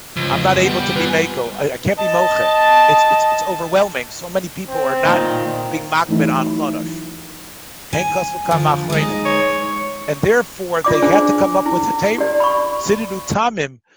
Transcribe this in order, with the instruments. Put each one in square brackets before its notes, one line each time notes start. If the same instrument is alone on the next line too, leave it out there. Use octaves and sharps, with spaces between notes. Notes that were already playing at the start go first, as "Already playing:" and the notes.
[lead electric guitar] C#2 [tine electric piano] F3
[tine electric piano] F2
[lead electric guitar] G3 G4 [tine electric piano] B3
[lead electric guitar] F4 G#5 [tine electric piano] B4
[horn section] D#5 A5
[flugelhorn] C4
[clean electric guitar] A#2 D#3
[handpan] E3 F#3 A3 D#4 E4
[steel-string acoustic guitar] G#5
D3 F3
G#3 D#4
[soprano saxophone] C#5
[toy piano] F4 D5 D6
D4 G#4 C5 G#5
E4
G4 D5
B5 C#6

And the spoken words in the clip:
I'm not able to be mako. I, I can't be mocha. It's it's it's overwhelming. So many people are not being makbid on chodosh. And therefore, they had to come up with heterim. Tzididu tamim